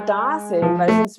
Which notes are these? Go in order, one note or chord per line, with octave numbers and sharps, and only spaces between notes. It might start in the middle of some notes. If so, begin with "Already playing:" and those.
Already playing: G#3
F3
A3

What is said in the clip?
da sind, weil sonst